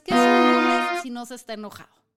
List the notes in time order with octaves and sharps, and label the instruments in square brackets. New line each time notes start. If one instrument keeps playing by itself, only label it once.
[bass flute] B3 [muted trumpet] D#4 [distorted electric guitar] F4